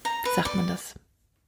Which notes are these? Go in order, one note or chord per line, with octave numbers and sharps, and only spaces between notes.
A#5
B4
D5